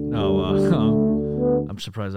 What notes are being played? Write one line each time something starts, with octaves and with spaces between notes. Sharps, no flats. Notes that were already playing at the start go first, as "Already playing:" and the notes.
Already playing: D2 D3
G3
D2 D3 G3
A3
D2 D3
B3